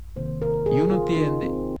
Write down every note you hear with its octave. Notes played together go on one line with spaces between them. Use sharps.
C3 D#3 A#3 C5
A#4
G#4
G#4
F4
D#4
C4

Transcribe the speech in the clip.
Y uno entiende